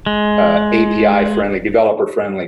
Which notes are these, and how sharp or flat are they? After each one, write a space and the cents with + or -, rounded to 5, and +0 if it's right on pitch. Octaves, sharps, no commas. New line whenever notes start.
G#3 +15